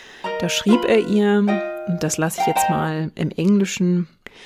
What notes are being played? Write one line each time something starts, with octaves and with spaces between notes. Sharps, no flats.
A#4 D#5 A#5
F4 B4 B5
F4 D#5 G5
F5 G5 A#5
C5 D#5 G5 A#5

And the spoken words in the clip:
Da schrieb er ihr, und das lasse ich jetzt mal im Englischen,